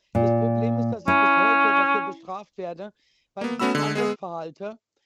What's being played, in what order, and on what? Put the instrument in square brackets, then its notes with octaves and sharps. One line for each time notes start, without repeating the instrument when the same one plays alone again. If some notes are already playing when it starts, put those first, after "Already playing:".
[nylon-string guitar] A#2
[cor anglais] C#4 [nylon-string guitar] E4
[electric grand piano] A#3 B3
A3 B3 C#4 F#4 B5 E6
D3 G#3
G#3 B3 G#4